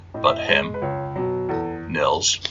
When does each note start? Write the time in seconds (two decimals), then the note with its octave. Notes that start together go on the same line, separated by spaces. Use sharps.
0.14 A2 D#5
0.26 E5
0.38 D#5
0.48 G#3
0.74 B4
0.82 C#2 C#5
1.16 B2 F#3
1.49 E2 A4